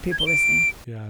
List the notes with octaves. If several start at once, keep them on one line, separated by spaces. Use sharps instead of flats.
G#6
G7
D7